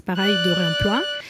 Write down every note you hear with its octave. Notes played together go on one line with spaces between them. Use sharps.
D5 F#6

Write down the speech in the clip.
pareil, de réemploi.